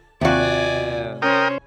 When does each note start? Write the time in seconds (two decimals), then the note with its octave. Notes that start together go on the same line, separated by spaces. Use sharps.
0.21 D#2 C3 F4 F#4 D5 G#5
1.22 C#4 A#4 C5 G5 D#6